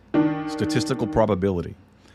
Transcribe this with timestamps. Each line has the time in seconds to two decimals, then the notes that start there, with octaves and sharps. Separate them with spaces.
0.14 D#3 D4